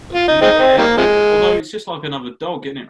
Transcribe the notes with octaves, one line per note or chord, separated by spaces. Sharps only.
F4
D#4
G#3 C4 D#4
C4
D#3 G3 A#3
C3 F3 G#3